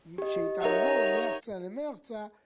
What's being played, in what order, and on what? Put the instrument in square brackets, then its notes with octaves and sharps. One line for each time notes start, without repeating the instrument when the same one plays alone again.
[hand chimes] G4 D#5
[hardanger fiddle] D#4 C#5 [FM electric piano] A#4 E5 F#5